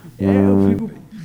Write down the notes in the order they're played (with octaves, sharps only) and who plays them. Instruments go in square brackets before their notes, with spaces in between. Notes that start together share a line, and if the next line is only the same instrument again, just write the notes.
[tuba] G2